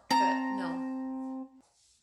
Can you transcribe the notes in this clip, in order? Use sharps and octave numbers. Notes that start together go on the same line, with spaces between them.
C4 A5 A#5